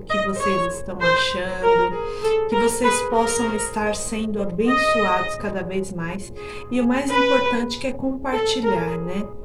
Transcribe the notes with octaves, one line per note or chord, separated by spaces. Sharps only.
D#5
C#5
C5
A#4
A4
A#4
B4
A#4
D#5
B4
A4
A#4